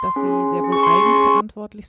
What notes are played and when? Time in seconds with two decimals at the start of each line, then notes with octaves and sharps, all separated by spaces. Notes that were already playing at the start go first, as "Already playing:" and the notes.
Already playing: C6
0.16 C#4 G#4
0.60 C#4 G#4
0.72 C#6
0.83 C6
0.95 C#6
1.06 C#4 G#4 C6